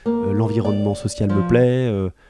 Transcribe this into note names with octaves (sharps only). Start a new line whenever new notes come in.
A#3
D5
F3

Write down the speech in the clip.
l'environnement social me plaît